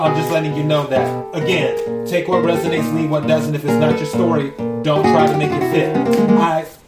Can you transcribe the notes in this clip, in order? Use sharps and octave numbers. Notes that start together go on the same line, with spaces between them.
B2 F#4 G#4
B2
B2 G4 A4
B2 A#4
A4
G#4 A#4
A#2
A#2 A#4 C5
A4 B4
G4 A4
G#4 A#4
F#4
A#2 D#4 F4
A#2
A#2 G#4 A#4
A4 B4
A#2
A#2
G4
A#2 F#4 G#4
F4 G4
G4
F#4
C3 F4
E4 F#4
D#3
C3 B3 C#4
A#3 C4
D#3 G#3 A#3
G#3 A#3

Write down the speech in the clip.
I'm just letting you know that again, take what resonates, leave what doesn't. If it's not your story, don't try to make it fit. I